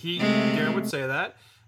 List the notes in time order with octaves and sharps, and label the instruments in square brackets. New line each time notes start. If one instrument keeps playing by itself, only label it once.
[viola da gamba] C3 G#3 A3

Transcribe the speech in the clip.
he Daryn would say that